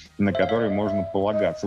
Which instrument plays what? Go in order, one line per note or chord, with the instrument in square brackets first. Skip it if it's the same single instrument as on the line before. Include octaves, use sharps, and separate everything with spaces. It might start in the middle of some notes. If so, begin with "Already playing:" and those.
[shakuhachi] C5 [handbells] E5
[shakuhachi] C#5 [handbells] F5
[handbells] E5
[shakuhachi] D5
D#5
E5
D#5